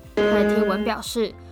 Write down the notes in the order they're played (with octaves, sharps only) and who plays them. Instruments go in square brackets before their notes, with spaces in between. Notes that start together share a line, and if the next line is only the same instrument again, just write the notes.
[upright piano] G#3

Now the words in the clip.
她的贴文表示，